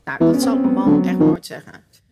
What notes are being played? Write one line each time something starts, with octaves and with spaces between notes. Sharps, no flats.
E3 B3
C#4
C4
B3
D3 F#3
D#3 F3